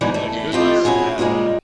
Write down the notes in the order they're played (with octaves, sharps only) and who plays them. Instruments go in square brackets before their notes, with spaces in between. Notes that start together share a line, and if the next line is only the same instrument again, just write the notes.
[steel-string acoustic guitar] G#2 B2 D3 E3 F#3 G3
A3
E3 C4 F4 G4 D#5
C#4 E4 F#4 G#4
A#2 C#3 E3 G3 G#3